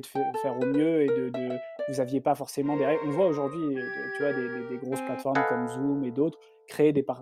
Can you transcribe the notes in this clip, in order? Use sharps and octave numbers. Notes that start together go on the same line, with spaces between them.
G5
A4
B4
B4
A#4
E5
E5
D5
A#4 C5 C#5
D#6
G4 G#6
A#4
C4 G#5
A4 B4 D#5 F5 F#5 G#5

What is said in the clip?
de faire au mieux et de, vous n'aviez pas forcément règles. On voit aujourd'hui, tu vois, des, grosses plateformes comme Zoom et d'autres créer des